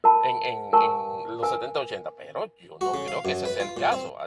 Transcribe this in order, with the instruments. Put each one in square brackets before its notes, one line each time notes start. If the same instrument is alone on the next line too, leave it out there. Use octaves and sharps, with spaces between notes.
[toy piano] A#4 A5 B5
A#4 G#5 A5 C#6
A#4 B4 G#5
[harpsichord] F#4
C#3
F5
F#2
B4
F4
A#2
C4